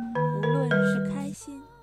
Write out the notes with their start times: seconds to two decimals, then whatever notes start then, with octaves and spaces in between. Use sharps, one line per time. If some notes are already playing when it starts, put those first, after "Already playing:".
Already playing: A#3
0.15 D#3 B4
0.43 D#3 A#4
0.71 G3 B4